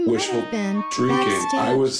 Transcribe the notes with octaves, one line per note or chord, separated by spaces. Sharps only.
D#4
C#6
G4
A5